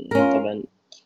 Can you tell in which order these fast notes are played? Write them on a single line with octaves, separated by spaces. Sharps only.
A#4 C#4 F4